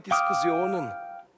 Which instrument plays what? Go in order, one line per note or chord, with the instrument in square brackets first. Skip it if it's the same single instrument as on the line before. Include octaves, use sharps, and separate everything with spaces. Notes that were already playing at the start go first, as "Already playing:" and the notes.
[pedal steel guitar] F5 G5 D6 D#6 F6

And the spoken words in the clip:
Diskussionen,